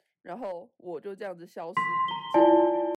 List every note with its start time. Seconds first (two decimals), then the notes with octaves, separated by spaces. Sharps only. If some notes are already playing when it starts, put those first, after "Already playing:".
1.77 C6 B6
2.08 A#5 G7
2.34 E4 F4 D5 G#5 A5